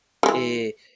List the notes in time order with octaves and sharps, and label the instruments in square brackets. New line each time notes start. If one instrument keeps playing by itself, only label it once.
[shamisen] G3
G#3
E3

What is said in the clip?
eh,